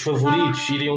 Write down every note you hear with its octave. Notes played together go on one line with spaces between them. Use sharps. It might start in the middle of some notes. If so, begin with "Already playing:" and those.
D4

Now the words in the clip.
favoritos iriam